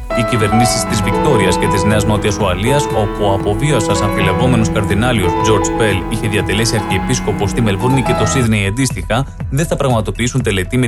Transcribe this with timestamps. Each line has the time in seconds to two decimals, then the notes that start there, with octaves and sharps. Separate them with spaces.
0.10 G#2 E5
0.36 G#2
0.52 F#5
0.62 F#2 E5
0.87 F#2
1.03 B4
1.12 E3 A4
1.30 B4
1.39 G#2
1.47 A4
1.64 E2 B4
1.90 D#3
2.16 G#2
2.41 D#3
2.66 A2 A4
2.93 A2
3.19 E3
3.43 E3
3.69 E3 B4
3.82 B4
3.95 F#2 C#5
4.09 C#5
4.21 E2 B4
4.46 E3
4.72 D#3
4.98 D#3
5.23 E3 A4
5.36 B4
5.48 E3
5.62 G#5
5.75 G#2
6.01 D#3
6.26 E3
6.52 A2
6.77 F#2 G#5
7.02 F#2
7.28 D#3
7.54 D#3
7.80 D#3 A5
7.93 G#5
8.05 E2 E5
8.18 D#5